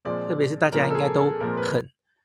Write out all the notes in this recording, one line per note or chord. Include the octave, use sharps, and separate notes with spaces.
A#2 F3 G#3 C4 D5
A#2 F3 G#3 C4 A#4
A4
G#4
A4
A#2 F3 G#3 C4 A#4
B4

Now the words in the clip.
特别是大家应该都很